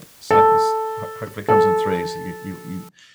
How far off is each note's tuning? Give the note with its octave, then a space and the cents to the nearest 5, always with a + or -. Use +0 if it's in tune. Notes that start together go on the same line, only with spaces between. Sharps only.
A4 +0
A4 -15